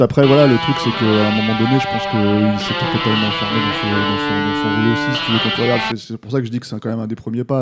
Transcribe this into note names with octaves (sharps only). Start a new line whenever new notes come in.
E3
A3
G3
F3
G3
G3
F3
E3
E3
D3
E3
E3
D3
E3
D3
E3
F3
G3
G3
A3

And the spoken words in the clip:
Après, voilà, le truc, c'est qu'à un moment donné, je pense qu'il s'était totalement enfermé dans, ce, dans, son, dans son rôle aussi, si tu veux, quand tu regardes. C'est, c'est pour ça que je dis que c'est quand même un des premiers pas